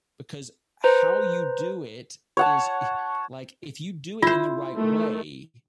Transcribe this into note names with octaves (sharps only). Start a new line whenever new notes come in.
B4 C5 A#5
C#5 F#5 A5
E4 F4 C5
D#3 A3